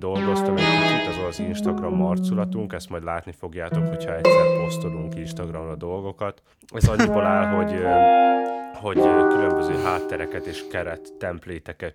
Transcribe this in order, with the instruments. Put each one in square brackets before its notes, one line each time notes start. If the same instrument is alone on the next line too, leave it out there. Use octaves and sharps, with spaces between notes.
[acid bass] G3
[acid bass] E3 [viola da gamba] D#4 G#4
[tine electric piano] G#3
F#4
F#3
[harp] E3 E4
[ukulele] C5
[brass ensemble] G#3
C4 F4 A#4 D5 F5 G#5
[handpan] D#4 F#4 G4 C5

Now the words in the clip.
dolgoztam egy kicsit, az az Instagram arculatunk, ezt majd látni fogjátok, hogyha egyszer posztolunk Instagramra dolgokat. Ez annyiból áll, hogy hogy különböző háttereket és keret templéteket